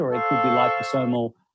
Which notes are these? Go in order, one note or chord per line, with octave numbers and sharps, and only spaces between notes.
A4 C5 F5 C#6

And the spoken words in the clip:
or it could be liposomal,